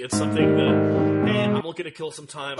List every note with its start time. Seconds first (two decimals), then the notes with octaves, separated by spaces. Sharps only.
0.12 G#2 A3
0.39 D#3 G3
0.67 G#2
0.95 D#3 G3
1.22 B2 G#3